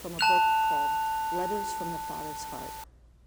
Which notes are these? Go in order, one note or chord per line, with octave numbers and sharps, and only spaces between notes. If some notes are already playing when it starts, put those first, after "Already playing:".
A5 F#6 F7